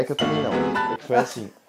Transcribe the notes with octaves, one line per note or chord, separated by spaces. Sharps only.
G1 A3 F#4 F5 F#7
C3 E3 G#3 B3 C4 F#4
A5 B5 F#6 A6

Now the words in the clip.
é que eu também não. É que foi assim.